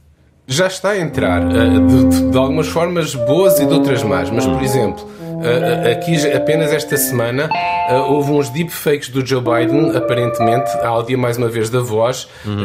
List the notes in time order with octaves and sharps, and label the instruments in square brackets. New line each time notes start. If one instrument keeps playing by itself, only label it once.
[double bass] F2 C4
[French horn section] D5
C#3
C#3
C3
G#3
[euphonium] E3
[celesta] C5 C#5 F5
[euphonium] D4
[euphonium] C3 [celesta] A6
[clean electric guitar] F5 A5
[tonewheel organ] E4
[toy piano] A4 A#4
[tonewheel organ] D5
[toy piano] F5 D#6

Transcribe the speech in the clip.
já está a entrar, eh, de, de, algumas formas boas e de outras más, mas, hum. por exemplo, eh, aqui apenas esta semana houve uns deepfakes do Joe Biden, aparentemente, áudio mais uma vez da voz, uhum.